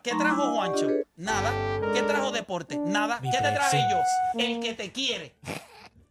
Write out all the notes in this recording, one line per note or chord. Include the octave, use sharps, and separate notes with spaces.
F#3 A3 D#4 A#5 C6 C#6
G3 D4 E4 D6 E6
D#5 G#5
G4 D5 F#5 C#6
D4 F4 G4 D#5
G#4 A4 B4 C#5
G1 C#4 E4 G4 A4
G#3 D4 A#4
D4
F#5
F#5
A#3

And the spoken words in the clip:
¿Qué trajo Juancho? Nada. ¿Qué trajo deporte? Nada. Mi ¿Qué te traje yo? El que te quiere.